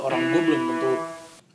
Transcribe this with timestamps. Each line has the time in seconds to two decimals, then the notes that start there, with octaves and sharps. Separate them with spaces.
0.11 E3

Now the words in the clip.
Orang gue belum tentu